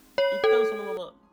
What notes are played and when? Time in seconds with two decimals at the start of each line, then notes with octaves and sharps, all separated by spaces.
0.18 C#5
0.44 A4